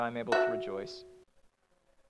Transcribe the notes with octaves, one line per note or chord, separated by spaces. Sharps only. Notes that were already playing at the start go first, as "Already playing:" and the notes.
F#4 E5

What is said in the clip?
I'm able to rejoice.